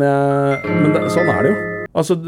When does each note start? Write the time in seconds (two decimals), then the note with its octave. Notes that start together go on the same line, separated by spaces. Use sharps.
0.30 E6
0.51 C7
0.64 G#2 F3
1.02 D#6
1.17 A6 B6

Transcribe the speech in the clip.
men det, sånn er det jo. Altså,